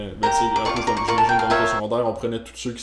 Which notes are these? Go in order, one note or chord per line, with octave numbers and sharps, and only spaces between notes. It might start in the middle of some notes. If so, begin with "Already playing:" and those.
G4 A#4 C#5 A#5
D6
F4 A#4 D5 C#6
D6
A#5
C#6
F4 A#4 D5 C#6
A5
G5
F5
F4 A#4 C#5 E5